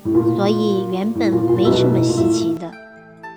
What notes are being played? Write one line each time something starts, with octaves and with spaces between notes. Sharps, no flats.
A2
A#2
A2
A#2
A#2
B1 B2
A2
A#2
A2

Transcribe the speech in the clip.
所以原本没什么稀奇的。